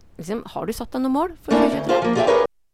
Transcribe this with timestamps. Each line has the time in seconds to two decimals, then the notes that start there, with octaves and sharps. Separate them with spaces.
1.51 A3 A#3 C#4 D4 E4
1.72 D2
1.89 F4 G4 G#4 C5
2.02 F3 A#3
2.15 F4 G4 G#4 D#5 E5 G5
2.27 G4 G#4 A#4 B4 C#5